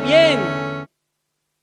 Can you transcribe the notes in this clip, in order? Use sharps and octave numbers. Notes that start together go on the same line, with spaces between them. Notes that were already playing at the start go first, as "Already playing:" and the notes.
Already playing: E2 D3 A3 C#4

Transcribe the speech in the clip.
bien.